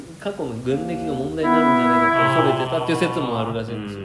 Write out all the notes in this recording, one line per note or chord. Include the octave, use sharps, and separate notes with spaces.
D#2
B3 E4
A#2